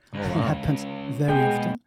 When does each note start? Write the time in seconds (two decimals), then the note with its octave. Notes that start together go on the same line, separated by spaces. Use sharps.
0.14 C#2
1.28 B2 G#3 G5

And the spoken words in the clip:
Oh, It wow. happens very often.